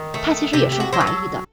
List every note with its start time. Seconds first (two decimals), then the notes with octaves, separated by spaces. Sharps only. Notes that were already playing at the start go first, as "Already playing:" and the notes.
Already playing: D#3
0.14 A3
0.53 C3 G4
0.72 G4
0.80 F#4
0.93 F#3 C5
1.00 B4
1.07 A4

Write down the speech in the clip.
他其实也是怀疑的。